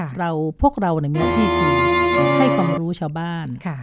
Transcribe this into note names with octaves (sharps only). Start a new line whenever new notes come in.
E2 F4
C#3 D5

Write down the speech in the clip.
เราพวกเราเนี่ยมีหน้าที่คือให้ความรู้ชาวบ้าน